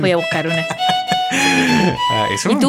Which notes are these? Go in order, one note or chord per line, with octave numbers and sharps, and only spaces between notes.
E5
E5
F#5
F#5
G#5
A5
B5